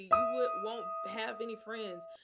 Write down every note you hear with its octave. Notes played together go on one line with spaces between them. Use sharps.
E5 D#6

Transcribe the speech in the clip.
You would won't have any friends.